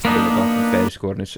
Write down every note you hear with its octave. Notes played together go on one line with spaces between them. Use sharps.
A#3 B3 D4 D#4